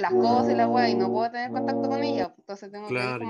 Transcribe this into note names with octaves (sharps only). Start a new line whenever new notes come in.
A#2 A#3 D4 F#4
F#4
F#4
A#2 A#3 C#4